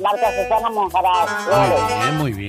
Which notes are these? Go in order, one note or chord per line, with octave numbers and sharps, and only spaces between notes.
B3
A3
G#3
G#3
A3
B3
A3
B3
C4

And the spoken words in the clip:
Marta Susana Monjaraz Flores. Muy bien, muy bien.